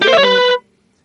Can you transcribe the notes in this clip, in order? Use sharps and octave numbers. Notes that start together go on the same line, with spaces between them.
G4
C5
E5
C#5
B4